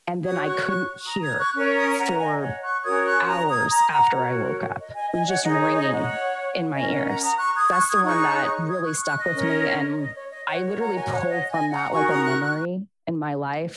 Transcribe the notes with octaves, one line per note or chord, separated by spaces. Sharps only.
F#4 C#5 D#6 G#6
C#6 F#6
C#6 F#6
A#5 D#6
D#6 G#6
C#6 F#6
C#4 A#4 C#5
A#5 D#6
F#5 A#5
D#5 G#5
C#5 F#5
C#6 F#6
C#4 F#4 A#4 C#5 D#6 G#6
C#6 F#6
A#5 D#6
D#6 G#6
A#5 D#6
F#5 A#5
F#4 A#4 C#5
D#5
D#5 G#5
D#5 G#5
D#5
C#5 F#5
D#4 G#4 C#5 D#5
C#5
D#5
C#5 F#5
C#4 A#4 C#5 D#5 G#5
C#5 F#5
F#5 A#5
A#5 D#6
C#6 F#6
D#6 G#6
C#6 F#6
D#6 G#6
D#4 G#4 C#5 C#6 F#6
D#6 G#6
C#6 F#6
C#6 F#6
D#5
C#4 A#4 C#5
D#5
C#5
D#5
C#5 F#5
F#4 A#4 C#5
F#5 A#5
D#5 G#5
C#5 F#5
D#5
D#5 G#5
F#5 A#5
D#4 F#4 A#4 G#5 C#6
A#5 D#6
C#6 F#6
C#6 F#6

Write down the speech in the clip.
and then I couldn't hear for hours after I woke up. It was just ringing in my ears. That's the one that really stuck with me. And I literally pull from that like a memory in my life.